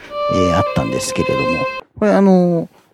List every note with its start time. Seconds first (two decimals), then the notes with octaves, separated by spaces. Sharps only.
0.13 D5
0.65 C5
1.17 C5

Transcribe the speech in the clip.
えー、あったんですけれども、これあの、